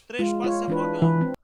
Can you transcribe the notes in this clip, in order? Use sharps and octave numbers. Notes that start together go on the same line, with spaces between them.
G#3 F4
F4 C#5
E3 D4 B4
E3 B4
C4